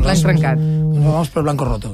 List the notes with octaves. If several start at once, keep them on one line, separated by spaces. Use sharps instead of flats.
E3
D#3
D3